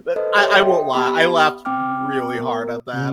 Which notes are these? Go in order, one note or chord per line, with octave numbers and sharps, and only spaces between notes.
A4 B4 C5 D#5
G4 A4 C#5 E5 C6
D#5 G5
B3 G4 B5
C4 G5 D6 F6
B3 A#4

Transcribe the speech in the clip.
I I won't lie. I laughed really hard at that.